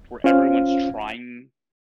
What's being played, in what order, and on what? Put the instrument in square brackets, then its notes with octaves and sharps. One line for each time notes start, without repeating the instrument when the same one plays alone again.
[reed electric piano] C#4 F4 C5 F5